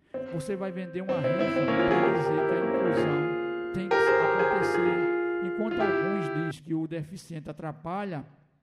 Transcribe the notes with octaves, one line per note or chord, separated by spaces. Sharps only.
C4
C4
C4 E4
C4 E4
C4
A#3 C#4
C#4 F4
F4 G#4
G4 A#4
G4 A#4
G4 A#4
E4 G4
C4
A#3 C#4
C4
A#3 C#4
F4 G#4
G4 A#4
G#4 C5
G4 A#4
G#4 C5
G4 A#4
F4 G#4
F4 G#4
F4 G#4
F4
E4 G4